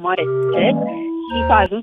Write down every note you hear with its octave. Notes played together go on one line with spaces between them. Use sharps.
C3 G4 A#4
E3 G3 G#3 A#3 C#4
E4
D#2 C5 A#5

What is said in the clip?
mare succes și s-a ajuns